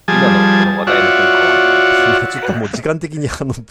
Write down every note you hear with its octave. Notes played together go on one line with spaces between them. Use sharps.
F3 G3 G#4 G#5 A5 D#6
F4 F#4 C#5 D5 E5 F#5